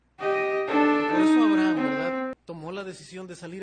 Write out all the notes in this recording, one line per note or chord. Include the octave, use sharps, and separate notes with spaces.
G4 D#5
D4 A4
D#4
C4